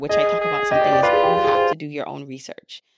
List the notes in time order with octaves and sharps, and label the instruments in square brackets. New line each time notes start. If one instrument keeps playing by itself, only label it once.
[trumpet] G#4 [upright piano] D#5
[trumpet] G#4
[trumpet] G4 [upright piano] D#5
[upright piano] D5
D5
[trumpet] F4 [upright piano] B4
[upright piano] G#4
G4
G4
G#4
C5